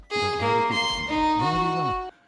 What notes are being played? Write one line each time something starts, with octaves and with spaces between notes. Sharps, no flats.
G#4
A#3
C6
D#4
F#4